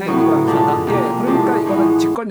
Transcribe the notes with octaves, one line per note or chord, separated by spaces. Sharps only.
A2 F#3 B3
D3 F3 G#3 D4
C3 F3 A#3
A2 F3 G#3 D4
A2 E3 G#3 B3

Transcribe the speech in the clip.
되니까. 공사다. 예, 그러니까 이거는 집권